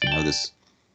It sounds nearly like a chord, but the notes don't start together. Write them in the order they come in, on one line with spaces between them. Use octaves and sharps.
D5 G5 A5